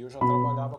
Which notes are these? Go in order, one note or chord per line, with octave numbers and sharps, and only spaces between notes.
B2 B5
B2